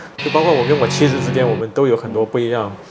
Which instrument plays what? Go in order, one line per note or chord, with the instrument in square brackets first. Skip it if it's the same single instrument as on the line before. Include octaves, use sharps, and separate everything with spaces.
[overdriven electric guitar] C#3 F#3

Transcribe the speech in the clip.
就包括我跟我妻子之间，我们都有很多不一样。